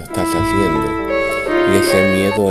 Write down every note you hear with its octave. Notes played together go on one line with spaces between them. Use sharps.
E4
C#5
D#4 F4
C#5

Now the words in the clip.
estás haciendo. Y ese miedo